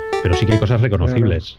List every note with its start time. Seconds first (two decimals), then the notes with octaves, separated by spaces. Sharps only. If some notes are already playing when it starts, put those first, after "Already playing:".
Already playing: A4
0.13 G4
0.33 F#4
0.51 E4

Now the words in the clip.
Pero sí que hay cosas reconocibles.